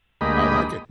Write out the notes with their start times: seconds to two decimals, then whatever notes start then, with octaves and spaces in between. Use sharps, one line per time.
0.21 D2 G#3 A#3 G4 D#5 B5